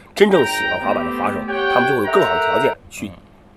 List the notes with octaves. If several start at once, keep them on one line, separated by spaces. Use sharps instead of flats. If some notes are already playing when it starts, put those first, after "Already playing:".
G#1 G5 A#5
A3 B3 C4 G4
G4 C#5 F#5 G5
A4 A#4 E5 F#5 G5 A#5